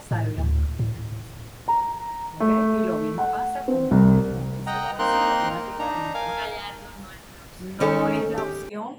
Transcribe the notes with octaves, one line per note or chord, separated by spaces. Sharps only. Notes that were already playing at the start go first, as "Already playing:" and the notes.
A2
D2
A2
A#5
A3
F#5
C4
C2
D#5 F#5 G5 A#5
A#3 C4 D#4 A#4 C6 F#6
D4 D#4 A#5
A#4 F5 G#5
D#3 C#4 D#4 A4 G#5
G4